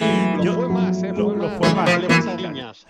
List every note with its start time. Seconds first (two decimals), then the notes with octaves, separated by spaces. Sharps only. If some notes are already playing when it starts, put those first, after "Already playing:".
Already playing: E3 G#3 A3
0.09 F#3
0.40 F3
0.70 F#3
1.17 G#3
1.63 E3 A3
1.86 F3
2.09 E3 A#3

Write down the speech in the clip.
lo fue más, ¿eh? Lo, fue más. Fue más. levanta niñas.